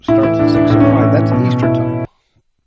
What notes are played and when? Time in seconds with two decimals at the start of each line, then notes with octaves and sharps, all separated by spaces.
0.08 A2 E4
0.23 E3 E4
0.39 A2 D4
0.54 E3 D4
0.70 A2 D4
0.80 C#4
0.85 E3
0.91 C#4
1.01 A2
1.16 E3
1.32 B2
1.63 B2 E4